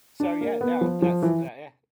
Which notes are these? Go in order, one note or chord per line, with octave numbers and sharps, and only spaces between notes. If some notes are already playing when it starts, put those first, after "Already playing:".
D4
A#3
B3
F3
F3
E3